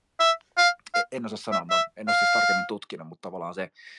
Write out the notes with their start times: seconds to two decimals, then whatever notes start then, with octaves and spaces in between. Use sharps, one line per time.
0.20 E5
0.58 F5
0.95 F5
1.52 E5
1.71 E5
2.08 F5